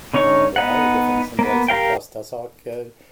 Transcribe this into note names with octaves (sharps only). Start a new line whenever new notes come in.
D3 C#4 D#4 C#5 C#6
B3 D#4 F#5
A#3 B3
G4 A#4 F5 G5